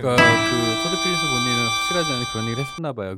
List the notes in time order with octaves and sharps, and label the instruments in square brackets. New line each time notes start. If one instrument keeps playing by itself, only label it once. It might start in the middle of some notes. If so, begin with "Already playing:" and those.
[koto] E4 [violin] G5 D6